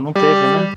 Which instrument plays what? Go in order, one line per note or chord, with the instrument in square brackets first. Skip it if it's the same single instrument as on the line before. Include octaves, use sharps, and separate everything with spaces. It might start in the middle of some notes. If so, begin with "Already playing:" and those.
[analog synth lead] G3